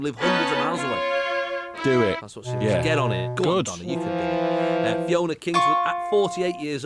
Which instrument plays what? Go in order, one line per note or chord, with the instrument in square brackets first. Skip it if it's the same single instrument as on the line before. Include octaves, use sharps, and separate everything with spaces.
[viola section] B3 C#4 D#4 B4 A5
F4 C#5
E4
[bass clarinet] B2
[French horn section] E3 F3
[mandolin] F4 C#6